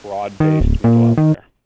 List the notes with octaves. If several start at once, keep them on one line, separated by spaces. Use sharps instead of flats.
D#3
D1
A#2
D#3